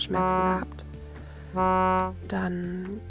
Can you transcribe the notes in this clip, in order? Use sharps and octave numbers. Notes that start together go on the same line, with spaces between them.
F#3
F#3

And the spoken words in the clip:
Schmerzen gehabt, dann